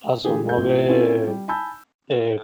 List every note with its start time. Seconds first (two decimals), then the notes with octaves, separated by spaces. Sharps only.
0.24 D3 E3 A3 G4 G#4
0.45 G#3 A4 G6
0.57 A1 E3 F4
0.88 C4 C#4 E4 F4 A4
1.27 G3
1.48 G#5 A5 B5 E6 G6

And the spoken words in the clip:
asumo que eh,